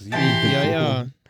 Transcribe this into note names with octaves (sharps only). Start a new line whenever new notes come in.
E3 G4 G5 A5 C6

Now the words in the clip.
Sieben Ja, ja. Millionen.